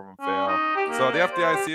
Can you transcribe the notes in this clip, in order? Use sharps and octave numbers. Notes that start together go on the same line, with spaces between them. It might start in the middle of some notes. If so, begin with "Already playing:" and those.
C#4
D#4
G4
A#3
D5
C5
G4